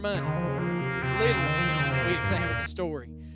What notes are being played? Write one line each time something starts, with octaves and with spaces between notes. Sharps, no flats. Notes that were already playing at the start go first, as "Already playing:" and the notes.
C#3 G#3
D#3
F3
C#3
F3 A#3
C3
C3 C4
C#3
D#3
F3
D#3
C#3
C3 A#3
A#2
G2
A#2 A#3